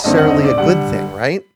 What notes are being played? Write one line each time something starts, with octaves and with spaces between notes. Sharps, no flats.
G2 D3 A3 C4 D#4 D#5
F#5
D#5
D5
D3 G3 F#5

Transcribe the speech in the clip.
necessarily a good thing, right?